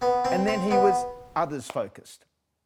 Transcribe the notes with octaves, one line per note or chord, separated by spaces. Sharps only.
B3
C4
C4
B3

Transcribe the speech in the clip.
and then he was others focused.